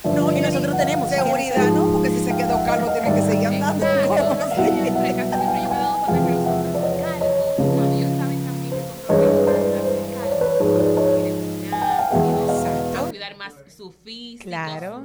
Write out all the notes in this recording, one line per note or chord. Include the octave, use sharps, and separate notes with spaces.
G2 D3 F3 D5 E5
F#5
D#5 F5
F5 G5
G#2 F3 G#3
F5 G5
E5 F#5
D#5 F5
D#5 F5
G#2 D#3 G3 D5 E5
C#5 D#5
D5 E5
F5
C2 B2 F#3 E5 F#5
E5 F#5
G5
G#5
F5 G5
F#5 G#5
E2 C3 F3 G#3 F5 G5
E5 F#5
D5
C#5 D#5
C#5 D#5
C#2 C#3 F3
C5
G2 E3 G#3 C#5 D#5
C5 D5
C5
C#5
D5
B4 C#5
G#2 F3 G#3 B4 C#5
C5 D5
C#5 D#5
G#5
G5
F#5
F5 G5
E2 B2 G#3 E5 F#5
D#5 F5